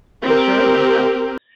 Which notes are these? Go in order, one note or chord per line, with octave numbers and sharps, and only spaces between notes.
C4 G4 A#4